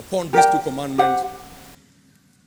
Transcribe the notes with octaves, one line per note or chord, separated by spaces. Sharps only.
G4 A#4 D5 G5
G4 C5 F#5